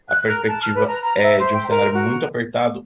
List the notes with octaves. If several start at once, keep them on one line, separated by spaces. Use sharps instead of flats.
F#6
A#4
A5
F6
B4
A#5
A#5
E5
C5
G5
A#4
F#4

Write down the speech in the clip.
A perspectiva é de um cenário muito apertado